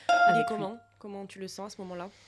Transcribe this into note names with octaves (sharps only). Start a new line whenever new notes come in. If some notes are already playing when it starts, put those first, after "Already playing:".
F5